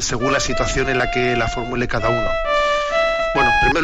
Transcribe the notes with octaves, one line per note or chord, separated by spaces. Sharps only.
D5
E5
F5
E5
D5
E5
G#5